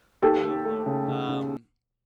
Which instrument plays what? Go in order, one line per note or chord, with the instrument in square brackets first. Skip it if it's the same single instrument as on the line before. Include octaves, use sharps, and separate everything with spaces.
[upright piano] D#2 [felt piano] G4 A4
[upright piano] D#2
A3
C#3
C#3
C#3